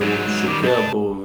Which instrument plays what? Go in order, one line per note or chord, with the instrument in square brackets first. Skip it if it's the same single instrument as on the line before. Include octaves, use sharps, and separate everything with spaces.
[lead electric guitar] G#2 F#3 [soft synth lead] G#4
[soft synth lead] G#3
[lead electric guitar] D#3 G3 [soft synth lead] D6
[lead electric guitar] G2 A5 [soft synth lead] D#5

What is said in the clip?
אני שוקע בו